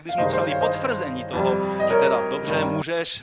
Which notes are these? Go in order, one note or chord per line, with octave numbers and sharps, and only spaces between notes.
F5
G2 D#3 G#3 C5 D#5
C5 D#5
C#5 F5
C5 D#5
F2 C3 G3
D#5
A#4 C#5
G2 D#3 G3